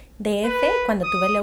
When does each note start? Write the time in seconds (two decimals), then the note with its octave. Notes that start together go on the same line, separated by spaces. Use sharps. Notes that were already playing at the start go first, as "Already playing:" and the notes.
0.45 B4
1.04 D#6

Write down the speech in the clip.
DF cuando tuve la